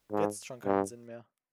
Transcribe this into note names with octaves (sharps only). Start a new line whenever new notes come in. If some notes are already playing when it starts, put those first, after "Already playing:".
G#2
G2